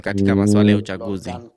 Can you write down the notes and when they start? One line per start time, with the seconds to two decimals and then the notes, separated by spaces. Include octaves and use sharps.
0.13 G2
0.43 G#2